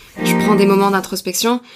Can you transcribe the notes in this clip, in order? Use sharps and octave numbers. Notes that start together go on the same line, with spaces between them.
F3 A#3 D#4 G4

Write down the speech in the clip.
je prends des moments d'introspection.